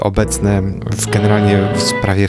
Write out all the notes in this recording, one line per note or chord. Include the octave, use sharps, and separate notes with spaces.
B1 E3 A#3
A1 A2
G3 G#4 F#5
C3 A3 B3 B4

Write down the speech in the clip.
obecne w, generalnie w sprawie